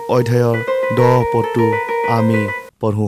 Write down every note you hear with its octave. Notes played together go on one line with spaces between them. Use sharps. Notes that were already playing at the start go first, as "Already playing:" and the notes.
Already playing: A#4
B4
C5
B4
A#4
A#4
A4
A#4
B4
A#4
B4
C5
B4
B4